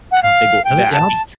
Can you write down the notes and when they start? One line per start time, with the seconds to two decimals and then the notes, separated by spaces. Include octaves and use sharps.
0.11 F#5
0.23 F5
0.64 G5
0.92 A5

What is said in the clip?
Ja. Det, går, det er ja, disk.